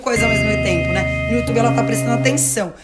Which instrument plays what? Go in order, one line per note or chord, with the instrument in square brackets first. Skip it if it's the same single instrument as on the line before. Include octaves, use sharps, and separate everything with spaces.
[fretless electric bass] D#2 C3 F3 [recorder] D#5 [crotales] C7 F7
[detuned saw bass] C3 [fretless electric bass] C#4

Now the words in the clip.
coisas ao mesmo tempo, né? No YouTube ela tá prestando atenção.